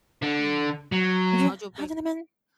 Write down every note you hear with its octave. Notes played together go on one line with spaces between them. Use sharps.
D3
F#3